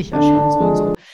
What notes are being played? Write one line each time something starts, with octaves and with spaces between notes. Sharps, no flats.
D3 D4
D4
F3 G#3